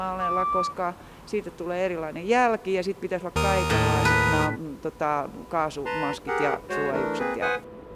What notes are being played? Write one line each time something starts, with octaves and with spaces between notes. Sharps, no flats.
D6
D#2 A#4 D#6
A2
B4
B4 A5 A#5 C6
G4 G#4 A#4 F#5
G#3 F#4 C5 C#5
E3 A3 D4 A#4
A#3 C4 G#4 B4
B4 C5 F#5 G#5 D#6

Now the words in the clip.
koska siitä tulee erilainen jälki ja sitten pitäisi olla kaikenlaiset na, tota, kaasumaskit ja suojukset ja